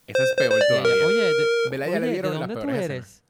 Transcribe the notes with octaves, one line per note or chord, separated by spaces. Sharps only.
C5
C5
C5
D5
A#4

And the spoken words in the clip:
Esa es peor ella, todavía. oye, de, ¿Verdad? Ya le dieron ¿de las dónde tú eres?